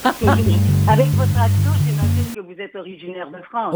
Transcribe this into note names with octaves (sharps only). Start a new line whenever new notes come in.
G2 A3
G2
D3
D3
G2
G2
D3
D3
F#2 A#3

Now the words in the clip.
avec votre accent, j'imagine que vous êtes originaire de France.